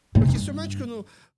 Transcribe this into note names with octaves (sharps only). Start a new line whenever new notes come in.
A2
C3
F2
G2